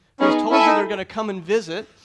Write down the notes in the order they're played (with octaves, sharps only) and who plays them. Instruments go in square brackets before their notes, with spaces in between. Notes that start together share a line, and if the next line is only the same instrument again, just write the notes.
[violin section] B3 D#4 G#4 [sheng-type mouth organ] C#4
[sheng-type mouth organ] C#4 [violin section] E4 A4 E5 G#5
[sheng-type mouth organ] D#4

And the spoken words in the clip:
who's told you they're going to come and visit,